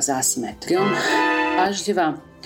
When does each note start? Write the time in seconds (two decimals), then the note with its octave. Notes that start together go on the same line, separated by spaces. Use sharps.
0.75 D3 B3 E5 C6
1.06 D#4 F4 B4 A5 B5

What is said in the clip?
za asimetrijom, pažljiva,